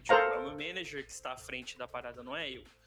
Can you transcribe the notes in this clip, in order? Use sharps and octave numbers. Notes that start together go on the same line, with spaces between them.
A4 A#4 C5 F5 A#5